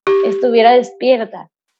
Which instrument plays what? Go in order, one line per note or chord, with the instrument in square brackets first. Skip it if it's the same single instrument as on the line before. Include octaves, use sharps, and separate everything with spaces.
[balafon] G4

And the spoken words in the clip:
estuviera despierta.